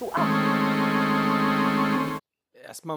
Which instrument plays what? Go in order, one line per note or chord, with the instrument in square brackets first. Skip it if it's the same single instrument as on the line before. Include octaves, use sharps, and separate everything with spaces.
[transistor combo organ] D#3 G#3 A3 C4 C#4